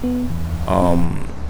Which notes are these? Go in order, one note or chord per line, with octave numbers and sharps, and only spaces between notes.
B3
E2
C4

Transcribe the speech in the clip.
um,